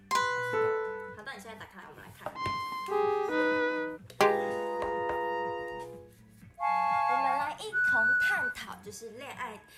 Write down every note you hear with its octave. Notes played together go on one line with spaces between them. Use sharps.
B4 C6
A4
C6
G4 G#4
D#4 B4
G#3 F4 G4 G#4 B4 A#5
F5 G#5 A5 C#6
F#6